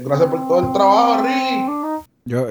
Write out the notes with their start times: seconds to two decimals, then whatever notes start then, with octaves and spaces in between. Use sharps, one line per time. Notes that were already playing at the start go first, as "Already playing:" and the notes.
0.11 C4
1.68 D4
1.83 D#4